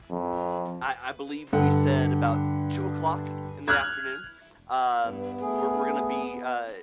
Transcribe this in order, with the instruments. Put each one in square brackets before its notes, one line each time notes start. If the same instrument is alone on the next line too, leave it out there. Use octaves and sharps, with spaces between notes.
[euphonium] F2
[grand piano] G2 D3 F#5
F6 F#6 G#6
[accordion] G2 [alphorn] B3
[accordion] A3 G#4